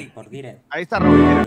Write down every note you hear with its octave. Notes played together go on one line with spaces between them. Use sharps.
E2 B2 A3 D4 F#4